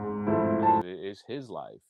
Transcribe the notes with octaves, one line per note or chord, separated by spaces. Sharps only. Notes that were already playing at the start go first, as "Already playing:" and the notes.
Already playing: G#2
F3 A3 E4
A5